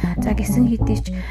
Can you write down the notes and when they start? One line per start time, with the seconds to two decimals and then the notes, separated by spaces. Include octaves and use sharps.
0.03 F3
0.16 D1 D2 G3 B3
0.32 B1
0.48 C#3 E3 G3 G#3
0.79 E1 A#1 A2 C#4
1.07 F#3